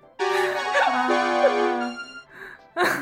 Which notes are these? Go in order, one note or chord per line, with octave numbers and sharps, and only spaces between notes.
F#4 G4 D5 G#5 A#5
F#5 G#5 A#5 C#6
F4 G#4 D5 G5 C#6
F6